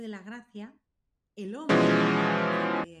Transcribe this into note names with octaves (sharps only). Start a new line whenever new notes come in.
B2 E3 F3 G#3 C#4